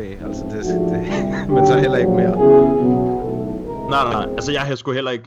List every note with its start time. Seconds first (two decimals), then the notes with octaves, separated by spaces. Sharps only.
0.19 A1 G#2 F3 A3 C4
0.62 G#2 F3 A3 D4 F4 F#4
1.05 D2 C3 E3 G3
1.49 D#2 D3 F#3 G4
1.92 A#1 A#2 F#3
2.35 E2 C#3 E3 G#4
2.80 B2 F#3 B3
3.22 B1 A2 E3 A4
3.65 D2 C3 E3 G#3 A#4
4.09 E2 B2 G#3 C4